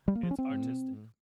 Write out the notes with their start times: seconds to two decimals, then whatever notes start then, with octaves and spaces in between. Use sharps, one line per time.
0.08 G3
0.15 A#3
0.23 F3
0.31 C#4
0.38 C4